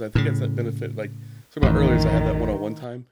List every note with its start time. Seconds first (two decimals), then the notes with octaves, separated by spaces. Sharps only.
0.15 A2 C#3
1.63 A1 F2 D#3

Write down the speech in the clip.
I think that's that benefit. Like talking about earlier, is I have that one-on-one time.